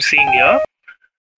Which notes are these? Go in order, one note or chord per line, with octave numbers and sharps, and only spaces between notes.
G#5
G5
F5
D#5